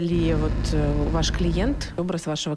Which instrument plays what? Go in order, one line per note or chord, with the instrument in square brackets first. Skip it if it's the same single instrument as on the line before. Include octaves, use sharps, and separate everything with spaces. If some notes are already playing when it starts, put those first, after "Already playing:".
[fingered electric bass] D1 G#1 A#2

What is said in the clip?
ли вот э, ваш клиент, образ вашего